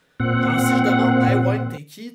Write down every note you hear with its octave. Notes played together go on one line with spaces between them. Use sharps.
A#2 C4 F#5